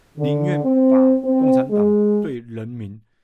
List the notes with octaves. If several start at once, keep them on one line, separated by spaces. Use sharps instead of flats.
D3
C4
C4
G#3